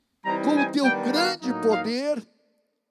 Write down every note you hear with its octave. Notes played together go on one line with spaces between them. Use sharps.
E3 G3 C4 D#4 A#5
G#5
D#3 G3 B3 D4 G5
F5
A2 F#3 A#3 D#4
F5